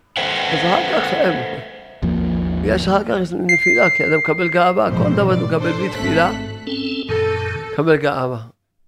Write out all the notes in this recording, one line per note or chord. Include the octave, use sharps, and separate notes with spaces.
A4 B4 C5 E5 F#5
G#1 D#2 F3 A#3
C7
A1 F2 G#2 B2 C5
D5
D4 A4 C5
G#1 A3 A4 F#6 B6
C4 C#4 A4
F#2 A#2 D#3 A4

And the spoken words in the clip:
אז אחר כך הם. יש אחר כך נפילה, כי אדם מקבל גאווה, כל דבר אתה מקבל בלי תפילה, מקבל גאווה.